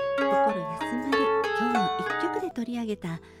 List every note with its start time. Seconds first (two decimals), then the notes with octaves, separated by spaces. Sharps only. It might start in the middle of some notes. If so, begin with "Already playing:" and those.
Already playing: C#5
0.18 C#4 G#4
0.49 A3
0.81 D#4 G#4
1.12 C#4 A4
1.44 G#4 A4
1.75 A3 F#5
2.06 D#4 G#4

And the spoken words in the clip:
心休まる今日の一曲で取り上げた